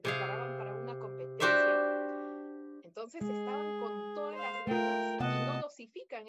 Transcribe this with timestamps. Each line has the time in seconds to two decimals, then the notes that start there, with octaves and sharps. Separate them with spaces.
0.05 C3 G#4 F5
1.40 D4 F#4 G4 C5 D5 E5
3.21 G#3 G#4
4.34 C5 F5
4.67 A3 F4 A#4 G5
5.20 C3 B3 D#5 F#5 A5